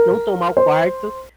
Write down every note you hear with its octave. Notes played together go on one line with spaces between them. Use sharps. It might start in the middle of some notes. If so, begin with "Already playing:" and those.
Already playing: A#4
C5